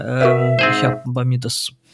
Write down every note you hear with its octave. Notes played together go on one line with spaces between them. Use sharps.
B2 F#4 A#4 B4 E5
G#2 C4 G#4 C5